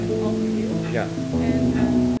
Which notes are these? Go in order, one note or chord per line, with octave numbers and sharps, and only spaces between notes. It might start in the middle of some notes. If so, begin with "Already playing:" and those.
Already playing: A1 F3
A3
A2
A2
A3
E3
E3
E3
C3
E2
C3
B1
B1
B2